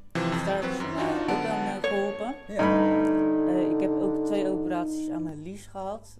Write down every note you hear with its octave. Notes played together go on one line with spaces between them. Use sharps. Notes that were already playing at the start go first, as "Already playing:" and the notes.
C3 E3 F3 C5
F2
F#3 C4 F#4 B4
F#2
D4 D#4 F4 F#4
D3 F#3 B3 F#5 A5 D7
C#5
G2 D3 A3 D#4 B5